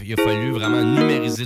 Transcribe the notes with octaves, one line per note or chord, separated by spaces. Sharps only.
E4 G#4 C5
D#4 F#4 F6
A#3 A#4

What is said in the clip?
il a fallu vraiment numériser